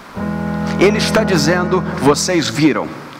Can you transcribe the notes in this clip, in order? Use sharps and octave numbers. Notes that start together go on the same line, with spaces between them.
E2 G#3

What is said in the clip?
ele está dizendo: vocês viram.